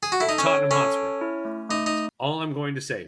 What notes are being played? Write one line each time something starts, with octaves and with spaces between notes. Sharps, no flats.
G#4
F#4
E4 A4
D#4
C#4
C#5
C#4 A4
C#5
E4
A3
A3 D#4
D#4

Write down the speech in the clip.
of Tottenham Hotspur. That's all I'm going to say.